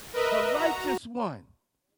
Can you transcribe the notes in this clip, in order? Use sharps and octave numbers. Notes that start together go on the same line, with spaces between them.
A#4 B4 D#5 E5
F#4 A#5